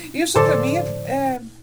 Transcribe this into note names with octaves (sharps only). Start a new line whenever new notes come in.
A2 D3 F3 A4 C5 D5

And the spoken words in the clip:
Isso, para mim, é, é,